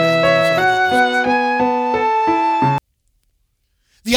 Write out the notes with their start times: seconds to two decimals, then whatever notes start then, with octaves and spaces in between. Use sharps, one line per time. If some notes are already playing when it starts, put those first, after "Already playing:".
Already playing: E3 E5
0.23 C#5
0.57 F#4 F#5
0.91 B3
1.26 B3 G#5
1.59 B3 A5
1.94 A4
2.27 E4
2.62 C#3